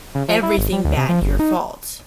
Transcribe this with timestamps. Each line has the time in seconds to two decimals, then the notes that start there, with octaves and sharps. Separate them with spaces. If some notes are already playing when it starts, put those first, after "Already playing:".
0.15 C#3
0.28 F3
0.43 E4
0.57 G#1
0.73 G3
0.84 D2
0.97 C3
1.09 F3
1.22 G1
1.39 D#4